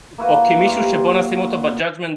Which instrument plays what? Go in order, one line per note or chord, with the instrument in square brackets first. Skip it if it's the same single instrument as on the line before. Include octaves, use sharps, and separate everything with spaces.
[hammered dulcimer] A#3 E4 F#4 B4
A#2 F4 G4 C#5
C5
F#4